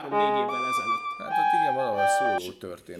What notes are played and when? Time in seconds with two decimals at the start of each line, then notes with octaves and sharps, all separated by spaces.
0.12 G#3
0.50 D6
1.29 G5 G#5
1.95 D5 G5